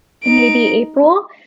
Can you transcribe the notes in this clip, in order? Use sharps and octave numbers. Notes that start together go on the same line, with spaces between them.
D#4 D7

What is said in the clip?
maybe April.